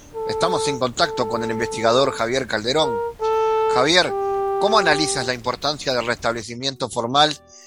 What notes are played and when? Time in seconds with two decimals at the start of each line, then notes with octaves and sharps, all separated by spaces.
0.15 A4
1.02 A4
2.78 A#4
3.22 A4
4.09 G4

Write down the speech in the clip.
estamos en contacto con el investigador Javier Calderón. Javier, ¿cómo analizas la importancia del restablecimiento formal